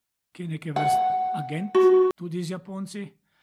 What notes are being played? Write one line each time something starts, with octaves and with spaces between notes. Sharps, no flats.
F#5
F#4